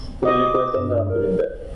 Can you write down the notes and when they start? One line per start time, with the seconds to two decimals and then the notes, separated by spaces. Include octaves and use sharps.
0.23 F#4 D#5 D6
0.76 G2
1.10 A#4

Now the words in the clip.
부르짖고 했던 사람들인데